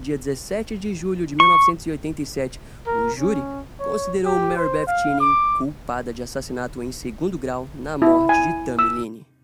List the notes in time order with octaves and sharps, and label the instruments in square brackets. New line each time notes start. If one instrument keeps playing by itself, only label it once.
[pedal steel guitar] C#6
[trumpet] A#4
C#4
C#5
G4
C5
F5
D6
[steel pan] E4
G#5
E6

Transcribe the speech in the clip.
dia 17 de julho de 1987, o júri considerou Mary Beth Chinning culpada de assassinato em segundo grau na morte de Tammy Line.